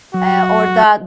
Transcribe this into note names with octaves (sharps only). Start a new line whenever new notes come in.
F#3 F#4